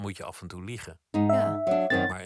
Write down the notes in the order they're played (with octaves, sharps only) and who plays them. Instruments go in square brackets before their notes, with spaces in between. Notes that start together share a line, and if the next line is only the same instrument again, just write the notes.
[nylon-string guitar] G#2 D#4
[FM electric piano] E5
[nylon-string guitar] F#3 D4
[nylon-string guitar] F#2 D#3 C4 [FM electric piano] A6